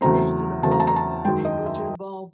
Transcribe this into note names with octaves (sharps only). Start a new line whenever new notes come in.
E2 C#3 F#3 A3 C4 A#5
E2 C#3 F#3 A3 C4 A5
A#5
A5
A#5
A5
F#2 D#3 G#3 G5
D#5
E5